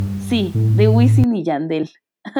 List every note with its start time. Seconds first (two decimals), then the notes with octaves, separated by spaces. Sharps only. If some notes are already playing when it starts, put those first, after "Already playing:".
Already playing: G2
0.54 A2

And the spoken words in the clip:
Sí, de Wisin y Yandel.